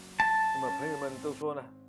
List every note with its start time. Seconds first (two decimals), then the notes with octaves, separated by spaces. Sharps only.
0.20 A5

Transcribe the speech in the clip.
那么朋友们都说呢，